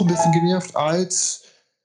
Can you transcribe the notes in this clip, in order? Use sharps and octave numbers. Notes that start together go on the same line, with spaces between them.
A5
E5
G#5